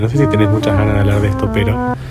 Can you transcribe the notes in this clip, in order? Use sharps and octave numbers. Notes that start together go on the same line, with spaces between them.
D#4
D4
D#4
D4
C#4
C4
A3
A#3
B3